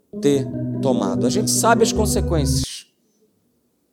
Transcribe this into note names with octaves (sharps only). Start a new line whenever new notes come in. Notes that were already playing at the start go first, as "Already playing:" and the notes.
G#3
D#4
B2 E4
B2 D#4
G3 E4
B3 D4
B2
B2 D#4
G3
F4
B3 F#4
D2 F#4
D2 B4
C3 B4